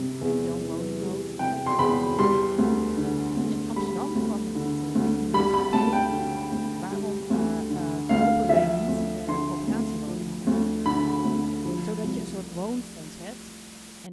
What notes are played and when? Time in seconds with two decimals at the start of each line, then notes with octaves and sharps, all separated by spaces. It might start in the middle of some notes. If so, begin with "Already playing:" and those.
Already playing: C3 G3
0.21 E2
0.60 E3
1.01 G3
1.39 C3 G5
1.66 C6
1.79 E2 B5
2.18 G3 C6
2.58 D2
2.97 D3
3.37 D2
3.76 G3 B5
4.15 D2
4.55 D3
4.95 D2
5.34 G3 B5
5.54 B5
5.73 D2 A5
5.93 G5
6.12 D3
6.52 D2
6.91 G3
7.30 D2
7.70 D3
8.09 D2 F5
8.49 F3 E5
8.88 D2
9.28 D3 C6
9.68 D2
10.07 F3
10.47 D2
10.86 D3 B5
11.25 D2
11.65 F3
12.04 C2